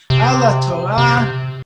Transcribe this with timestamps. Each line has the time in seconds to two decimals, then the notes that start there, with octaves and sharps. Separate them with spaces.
0.10 C3
0.98 C3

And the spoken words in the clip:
Al HaTorah,